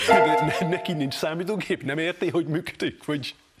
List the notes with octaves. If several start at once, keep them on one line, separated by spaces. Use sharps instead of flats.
A#4 E5 F5 A5